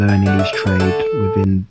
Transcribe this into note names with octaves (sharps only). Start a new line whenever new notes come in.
G#5
D3 A3 F#5
E5
A4
B4
D3 A3 A4